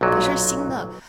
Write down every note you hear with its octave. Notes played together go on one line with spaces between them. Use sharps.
B1 A#2 F#3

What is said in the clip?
可是新的